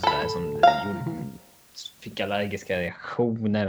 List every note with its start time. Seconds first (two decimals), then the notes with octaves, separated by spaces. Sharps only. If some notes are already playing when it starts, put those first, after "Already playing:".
0.03 A4 B5
0.63 F5 A#5